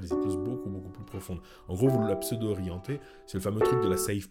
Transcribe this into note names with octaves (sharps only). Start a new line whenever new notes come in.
D4 F#4
E4 G4
F#4 A4